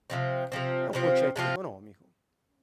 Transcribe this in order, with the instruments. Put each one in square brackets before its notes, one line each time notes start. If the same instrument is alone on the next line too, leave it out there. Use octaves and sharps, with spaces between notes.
[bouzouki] C3 F3 C4
C3 F3 C4
C3 F3 C4
C3 F3 C4 F4